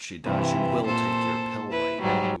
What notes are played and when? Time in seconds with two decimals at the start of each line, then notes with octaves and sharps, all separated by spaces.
0.24 G2 C3 E3
0.85 A#2 A4 C5
1.70 E4 B4
2.01 G#2 F#3 G3